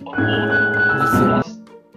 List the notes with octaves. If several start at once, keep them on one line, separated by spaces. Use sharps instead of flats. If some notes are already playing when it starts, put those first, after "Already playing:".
F#6
A2 G#3 G#6
G#6
F#6
F#6
E6
E6
C#2 B2 F#3